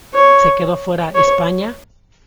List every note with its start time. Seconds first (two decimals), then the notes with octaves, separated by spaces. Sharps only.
0.14 C#5
1.15 C#5